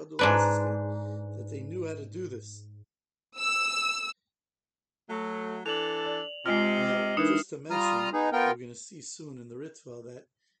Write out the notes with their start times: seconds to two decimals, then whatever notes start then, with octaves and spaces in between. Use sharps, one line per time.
0.19 G#2 D4 B4
3.39 E6
5.09 F#3 A3
5.66 E3 D4 A4 F7 F#7
6.06 D5
6.46 C3 G#3 F4 D#5 F6 C7
7.17 E3 D4 D#4 A#4 D#6 C#7 E7
7.70 G3 F4 A#5 D#6 F6
8.13 B3 D#4 G#4
8.32 B3 F4 A#4 G5